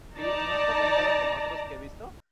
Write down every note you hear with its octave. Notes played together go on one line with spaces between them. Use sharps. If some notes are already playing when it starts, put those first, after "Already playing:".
D#4 D5 A5 A#5